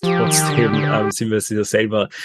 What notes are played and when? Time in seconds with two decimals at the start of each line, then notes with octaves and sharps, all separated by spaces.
0.03 F3 G4
0.27 D#3
0.50 D3
0.73 D3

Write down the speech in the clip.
Trotzdem ähm, sind wir selber